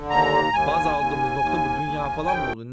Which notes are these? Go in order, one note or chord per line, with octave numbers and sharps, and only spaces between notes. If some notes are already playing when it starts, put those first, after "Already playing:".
Already playing: D3
D#2 A#5
D#2 G#5
D#2
D#2
D#2
D2 G5